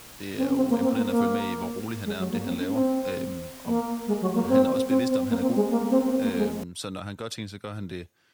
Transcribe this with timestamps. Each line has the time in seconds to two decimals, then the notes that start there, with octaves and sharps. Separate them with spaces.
0.38 C4
0.43 C#4
0.56 C4
0.70 A#3
0.84 C4
0.97 A#3
1.10 A#3
2.05 G#3
2.19 F#3
2.32 A#3
2.46 C4
2.58 C#4
2.72 C4
3.67 A#3
4.07 G#3
4.21 F#3
4.34 A#3
4.49 C4
4.89 C4
5.09 C4
5.29 A#3
5.42 C4
5.56 G#3
5.70 A#3
5.90 C4
6.10 C4
6.23 A#3
6.37 G#3